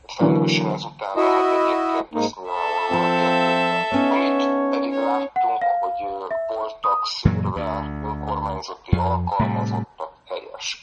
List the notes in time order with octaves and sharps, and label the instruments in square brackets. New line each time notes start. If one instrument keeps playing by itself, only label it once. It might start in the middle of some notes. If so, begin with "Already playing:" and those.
[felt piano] D3 E3 F#3 A#3
[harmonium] E4 F#4 D#5 E5
G#2 A#3 D#4
[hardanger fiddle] A4 E5
[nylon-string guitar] F3 F4 [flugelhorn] C4
[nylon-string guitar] B3 C#4 D#4 [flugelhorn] C#5
[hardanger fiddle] C#5
[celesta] F#5
F5
E5
D#6
[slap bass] F#2 A#2 E3 F#3
D2
F2
A2 C3 G3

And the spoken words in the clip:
Felelősen ezután lehet egyébként ezt nyilvánvalólag értékelni. Amit pedig láttunk, hogy voltak szűrve önkormányzati alkalmazottak helyes.